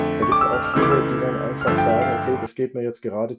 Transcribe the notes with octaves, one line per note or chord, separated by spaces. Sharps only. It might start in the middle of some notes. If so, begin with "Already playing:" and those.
Already playing: F2 D3 A3
C#6
D6
E6
F6
F6
C#2 C#3 E3 A3 E6
D6
E6
F6
G1 G2 F3 A3 E6
G5
E5
F5
G5